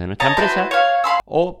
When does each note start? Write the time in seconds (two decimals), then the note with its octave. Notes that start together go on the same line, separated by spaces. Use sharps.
0.20 C#5 D#5 A5 A#5
0.37 E4 F#4 B4 C5
0.71 C#5 F5
1.04 F5 B5 C6 E6